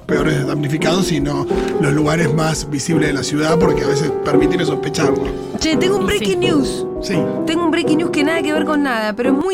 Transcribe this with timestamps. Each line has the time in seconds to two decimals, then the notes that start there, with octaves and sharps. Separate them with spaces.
0.09 F#3 A3 C4 D#4
0.44 E4
0.79 F#3 A3 C4 F4
0.97 F4
1.15 E4
1.32 F4
1.50 F#3 A3 C4 G4
1.73 G#4
1.97 A4
2.20 F#3 A3 C4 A#4
2.90 C#3 F#3 B3 D4 G4
3.50 A#4
3.61 C#3 F#3 B3 D4 G4 A4
3.85 G#4
4.08 G4
4.31 C#3 F#3 B3 D4 F#4 G4
4.67 G4
5.01 C#3 F#3 B3 D4 G4 G#4
5.72 C3 D#3 G3 B3
6.43 C3 D#3 G3 B3 F#4
6.54 F4
6.60 F#4
6.78 F#4
6.96 D#4
7.13 C3 D#3 G3 B3 D#4
7.37 E4
7.60 F4
7.84 C3 D#3 G3 B3 F#4
8.01 F4
8.19 F#4
8.36 G4
8.54 G3 B3 D4 F#4
9.25 G3 B3 C#4 D4 F#4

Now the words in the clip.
peores damnificados y no los lugares más visibles de la ciudad, porque a veces permiten sospechar, ¿no? Che, tengo un breaking sí. news. Sí, Tengo un breaking news que nada que ver con nada, pero es muy